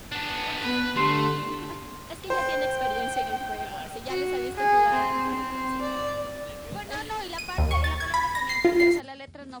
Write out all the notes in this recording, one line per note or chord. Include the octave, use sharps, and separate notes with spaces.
B3 D4
B3 B4
D3 A3 G4 C6 C7
C5 G5
F#4
G#4
C4
C4
D5
D#7
D#2
C#6
A6
G#6
B5
A#6
C7
F4
C7